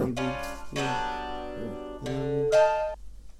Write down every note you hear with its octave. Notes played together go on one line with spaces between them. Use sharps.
G3 C#4 D4 F4
F#3 G3 B3 D4
D3
D#5 F5 G5 A5